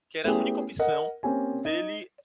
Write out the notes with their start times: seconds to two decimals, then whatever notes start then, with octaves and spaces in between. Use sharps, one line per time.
0.24 A3 B3 C#4 E4 G4 G#4
0.79 A#4 D#5 F#5
1.23 A#3 C4 C#4 G4 G#5
1.65 D#4